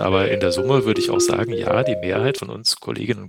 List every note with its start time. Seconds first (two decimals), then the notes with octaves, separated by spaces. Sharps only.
0.12 A#4
0.27 C5
0.43 C5
0.58 G4
0.74 G4
0.95 F4
1.15 F4
1.52 A#4
1.67 C5
1.83 D#5
2.15 G4